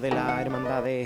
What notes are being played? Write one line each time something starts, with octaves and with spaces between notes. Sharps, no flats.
D#3 F#3 G#3 A#3
F#5
D4 D5
B4 D#5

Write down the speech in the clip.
de la Hermandad de